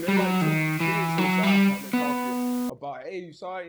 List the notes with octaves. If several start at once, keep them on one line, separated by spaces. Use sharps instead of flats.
G3
F#3
D#3
E3
F#3
G3
B3